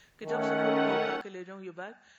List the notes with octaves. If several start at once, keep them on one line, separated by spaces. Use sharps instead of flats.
D#3 A3 C#4 F#5